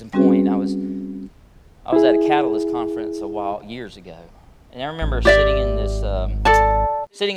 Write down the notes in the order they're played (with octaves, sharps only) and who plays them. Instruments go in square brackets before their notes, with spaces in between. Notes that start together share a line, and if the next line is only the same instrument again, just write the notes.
[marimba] G3 C4 C#4 F#4 G#4 B4
[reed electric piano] E4 G#4
[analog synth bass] A1
[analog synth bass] G#1 [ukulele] G4 D5 E5
[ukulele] A4 D5 A5